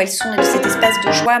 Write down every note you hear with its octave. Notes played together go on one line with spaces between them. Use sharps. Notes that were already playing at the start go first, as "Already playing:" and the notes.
F#5 F#6 A6
B3 C#4 F4 G#4 C5 C#5
B3 C4
C2 E3 F6 A6
B5 A6 B6 F7
G#2 D#3 D4 D#4